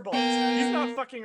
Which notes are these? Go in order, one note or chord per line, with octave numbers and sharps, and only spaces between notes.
A#3 B3 G5